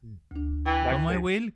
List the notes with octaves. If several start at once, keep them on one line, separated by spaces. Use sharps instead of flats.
D2 D4
E3 G5